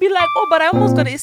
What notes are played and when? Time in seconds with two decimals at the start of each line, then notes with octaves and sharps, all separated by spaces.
0.20 D6
0.73 A#2 C4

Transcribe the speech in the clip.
be like, oh, but I almost got it. It's